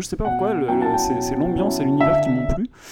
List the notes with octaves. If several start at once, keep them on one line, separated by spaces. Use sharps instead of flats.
B2 F#5
F#3 C#4 E4 G5
A5
G5
B2
F#3 C#4 E4
D3 E5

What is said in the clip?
Je sais pas pourquoi. c'est c'est l'ambiance et l'univers qui m'ont plu.